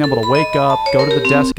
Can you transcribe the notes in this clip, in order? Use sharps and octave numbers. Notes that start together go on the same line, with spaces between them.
A4
B5
D#5
B5
A5
C#5
A#4
G4
C4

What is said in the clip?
able to wake up, go to the desk